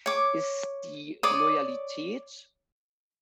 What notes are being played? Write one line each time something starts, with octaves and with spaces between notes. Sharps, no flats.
C#5 D6
C#5 D5 D6 D#6